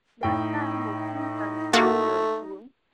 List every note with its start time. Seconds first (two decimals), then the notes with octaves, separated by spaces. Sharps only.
0.23 A2 D#4 G5
1.73 A3 A#3 F#4 A6